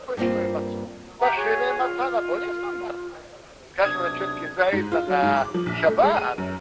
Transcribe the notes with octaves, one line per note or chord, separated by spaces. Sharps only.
G2 G3 A#3 C4 F4
G4 E5 F#5 A#5
F#4 G#4 C#5
F4
B1 C3 D4 D#6 G#6
G#2
F4
F#3
G#2
D6
F3
A#1
A3
G#3
D#7
F#2